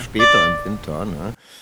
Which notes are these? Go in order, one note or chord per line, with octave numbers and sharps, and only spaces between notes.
D5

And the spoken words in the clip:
später im Winter. Ne?